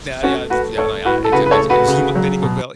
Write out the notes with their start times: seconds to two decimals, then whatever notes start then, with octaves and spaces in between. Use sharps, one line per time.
0.23 A3 C#4 F#4
0.50 A3 F#4 B4
0.77 A3 A4 C#5
1.05 A2 F#4 B4
1.24 A4
1.32 C#3 F#4 B4
1.46 B4
1.51 A4 C#5
1.60 A3
1.70 F#4 B4
1.88 C#3
2.15 F#3
2.42 B2